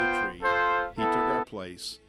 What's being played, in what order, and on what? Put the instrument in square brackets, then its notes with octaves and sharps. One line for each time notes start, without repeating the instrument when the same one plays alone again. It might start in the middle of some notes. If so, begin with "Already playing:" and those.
Already playing: [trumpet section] B3 F4 C5 G5
F4 A4 C5
B3 E4 A4